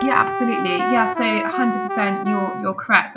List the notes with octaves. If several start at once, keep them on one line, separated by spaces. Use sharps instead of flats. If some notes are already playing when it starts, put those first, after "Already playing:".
Already playing: G4
F#4
E4
F#4
G4
F#4